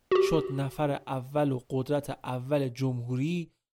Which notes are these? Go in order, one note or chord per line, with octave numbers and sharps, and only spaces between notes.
F#4 G4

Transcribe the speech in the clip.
شد نفر اول و قدرت اول جمهوری